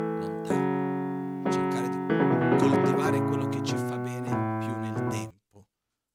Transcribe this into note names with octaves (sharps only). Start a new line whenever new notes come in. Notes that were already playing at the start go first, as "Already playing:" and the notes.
Already playing: E3 A3
C#3 F#3
C#3 F#3
E3 A3
C#3 F#3
B2 E3
B2 E3
C#3 F#3
A2 C#3
C#3 F#3
C#3 F#3
C#3 F#3
A2 C#3
B2
B2
A2
B2
A2